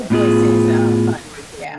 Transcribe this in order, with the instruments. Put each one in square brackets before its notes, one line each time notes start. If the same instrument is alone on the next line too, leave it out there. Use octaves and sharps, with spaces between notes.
[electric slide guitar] A2 B3 F4 G#4